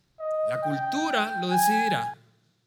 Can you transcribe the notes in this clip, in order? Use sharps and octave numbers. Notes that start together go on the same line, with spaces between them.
D#5
G5
G#5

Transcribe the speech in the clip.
la cultura lo decidirá,